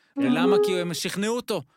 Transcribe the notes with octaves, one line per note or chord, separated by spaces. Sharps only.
C#4
B3
C4
G#4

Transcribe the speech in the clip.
כן. ולמה? כי הם שכנעו אותו.